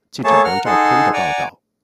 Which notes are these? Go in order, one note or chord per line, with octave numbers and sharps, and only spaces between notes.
A3 A#3 G#4 C#5 A5
A#4 F#5 F6
D#4 G#4 A4 F#5 C6
D5 F#5 G#5 A#5